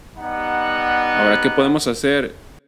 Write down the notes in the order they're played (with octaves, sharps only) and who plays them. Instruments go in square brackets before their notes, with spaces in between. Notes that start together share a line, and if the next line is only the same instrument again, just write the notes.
[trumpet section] G3 B3 D#4 F#5